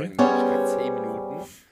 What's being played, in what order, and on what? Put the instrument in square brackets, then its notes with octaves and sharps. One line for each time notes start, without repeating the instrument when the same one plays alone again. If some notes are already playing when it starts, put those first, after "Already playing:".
[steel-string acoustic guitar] G3 B3 C#4 G#4 C5 C#5